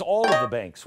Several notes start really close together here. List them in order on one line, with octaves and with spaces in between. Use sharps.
G5 C#5 D#5